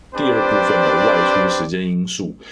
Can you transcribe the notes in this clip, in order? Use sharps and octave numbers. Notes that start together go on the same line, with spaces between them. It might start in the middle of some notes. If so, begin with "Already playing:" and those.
C4 D4 G4 B4 C5 D5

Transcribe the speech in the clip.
第二部分的外出时间因素，